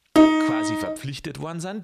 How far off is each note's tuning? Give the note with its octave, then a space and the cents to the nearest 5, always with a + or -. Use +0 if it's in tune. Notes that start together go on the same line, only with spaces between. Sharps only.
D#4 +10